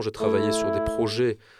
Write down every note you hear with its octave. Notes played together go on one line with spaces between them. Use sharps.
A3 E4